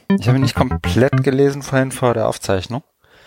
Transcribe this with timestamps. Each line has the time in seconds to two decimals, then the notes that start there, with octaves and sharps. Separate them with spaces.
0.10 G3
0.28 C3
0.42 A#2
0.57 F2
0.71 E2
0.85 F2
1.13 C3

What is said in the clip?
ich habe ihn nicht komplett gelesen vorhin vor der Aufzeichnung.